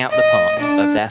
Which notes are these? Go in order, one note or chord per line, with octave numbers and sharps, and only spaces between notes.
D#5
D4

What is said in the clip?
out the part of their